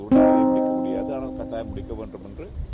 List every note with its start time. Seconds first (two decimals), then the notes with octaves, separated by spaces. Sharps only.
0.12 C4 D#4